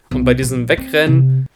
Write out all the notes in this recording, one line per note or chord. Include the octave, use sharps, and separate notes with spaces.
B1
A#1
C4
C3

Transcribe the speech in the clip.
Und bei diesem Wegrennen,